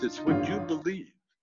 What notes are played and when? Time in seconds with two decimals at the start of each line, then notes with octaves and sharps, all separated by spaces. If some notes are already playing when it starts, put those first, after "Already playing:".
Already playing: D4 D#4 F4
0.17 D#4
0.27 A1 G2 D3 F4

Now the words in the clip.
It's what you believe.